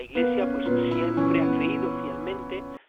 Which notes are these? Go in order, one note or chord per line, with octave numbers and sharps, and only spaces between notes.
A#3 B3
C#4
A#2 B3
E4
E3 C#4
B3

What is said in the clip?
Iglesia pues siempre ha creído fielmente